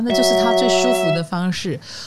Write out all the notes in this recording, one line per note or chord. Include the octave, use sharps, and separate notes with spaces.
F#3 E5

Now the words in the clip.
那就是他最舒服的方式。